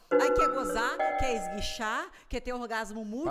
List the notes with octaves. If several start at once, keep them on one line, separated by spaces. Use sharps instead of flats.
D4 D#4 F#4 B4 C5
E6
C#5
D5 D#5 F#5 G5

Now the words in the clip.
Aí quer gozar, quer esguichar, quer ter orgasmo múltiplo.